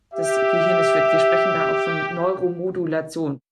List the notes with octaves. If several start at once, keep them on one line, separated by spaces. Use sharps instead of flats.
G4 E5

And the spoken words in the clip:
des Gehirnes führt. Wir sprechen da auch von Neuromodulation.